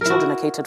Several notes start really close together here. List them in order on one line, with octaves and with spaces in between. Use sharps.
A#4 E4 F#4